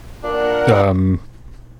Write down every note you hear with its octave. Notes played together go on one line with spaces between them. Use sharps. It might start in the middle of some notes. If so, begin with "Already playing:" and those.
A#2 D4 A#4 F#5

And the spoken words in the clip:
um,